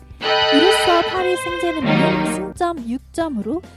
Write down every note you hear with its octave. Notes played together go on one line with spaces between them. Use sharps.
A4 D#5 G5 B5 F#6 G6
C5
D#3 F#3 G3 A#3 D#4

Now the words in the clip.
이로써 파리 생제르맹은 승점 6점으로